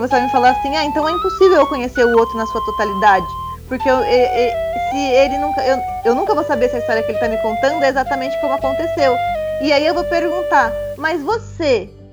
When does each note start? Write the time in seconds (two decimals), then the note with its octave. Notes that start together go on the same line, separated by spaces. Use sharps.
0.11 G#5
0.47 G#5
0.85 A5
1.03 D#6
1.22 E6
1.40 D6
1.58 C#6
1.95 F#6
2.14 C6
3.80 A5
3.99 G#5
4.17 F#5
4.36 F5
4.54 E5
4.73 F5
4.92 G5
5.09 F#5
5.28 G5
5.66 F#5
6.03 G5
6.27 D5
6.51 D5
6.77 D#5
6.95 D5
7.13 D#5
7.32 E5
7.50 F5
7.68 F5
8.06 F5
8.24 E5
8.61 E5
8.98 F5
9.35 D#5
9.73 D5